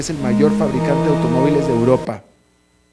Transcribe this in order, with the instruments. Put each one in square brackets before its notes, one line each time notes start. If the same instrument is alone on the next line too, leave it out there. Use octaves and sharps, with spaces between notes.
[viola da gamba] G#3 [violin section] D#4 A#4 D#5
[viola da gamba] E3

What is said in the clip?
es el mayor fabricante de automóviles de Europa.